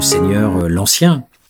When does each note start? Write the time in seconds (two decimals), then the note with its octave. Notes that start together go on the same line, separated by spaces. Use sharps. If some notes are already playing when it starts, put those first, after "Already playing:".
Already playing: C#2 C#3 G#3
0.12 G#4
0.35 C#2 C#3 G#3